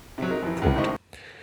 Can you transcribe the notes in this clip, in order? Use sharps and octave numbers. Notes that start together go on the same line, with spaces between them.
C3 F#3
D#4 A#4
F2 E3
C#2 C3
A2 D#3 C5 D#5 E5 C#6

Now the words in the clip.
Punkt.